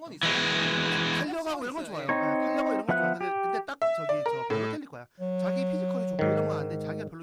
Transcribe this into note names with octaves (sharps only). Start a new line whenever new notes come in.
E3 G#3
C4 D#4 C#5
F3 B3 E5 F#5 F#6
G4
E5
D5
A#4
A2
F#3
G#2 D#3